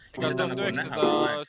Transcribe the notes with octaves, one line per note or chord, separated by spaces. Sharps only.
C3 F#3 C4
D#3 A#3 F4 G#4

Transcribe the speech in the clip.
ega tuhat nagu üheksasada